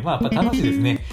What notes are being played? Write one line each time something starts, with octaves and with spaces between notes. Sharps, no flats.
A#3
A3
A#3
C4
C#4